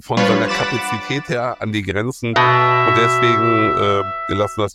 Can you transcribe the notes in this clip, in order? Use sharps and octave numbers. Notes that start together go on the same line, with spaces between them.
F3 G3 D4 F4 B4 C#5
F#5 B5 D6 A6 E7
B2 E5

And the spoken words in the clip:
von seiner Kapazität her an die Grenzen und deswegen äh, wir lassen das